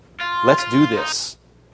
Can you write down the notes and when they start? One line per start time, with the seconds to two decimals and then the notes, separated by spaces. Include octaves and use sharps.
0.21 F4
0.59 F4
0.97 D#4